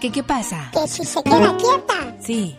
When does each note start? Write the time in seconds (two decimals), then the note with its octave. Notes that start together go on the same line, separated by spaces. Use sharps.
1.26 C#4
1.32 E4
1.38 G#3
1.44 F#4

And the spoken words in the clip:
¿Qué, qué pasa? Que si se queda quieta, Sí.